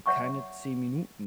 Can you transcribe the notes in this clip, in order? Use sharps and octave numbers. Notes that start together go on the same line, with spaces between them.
C#5 E5 F#5 C#6 D6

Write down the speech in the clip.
keine zehn Minuten